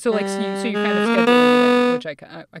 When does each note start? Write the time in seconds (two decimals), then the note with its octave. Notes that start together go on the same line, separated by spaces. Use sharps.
0.11 G3
0.74 G#3
1.06 A#3
1.17 A#3
1.27 B3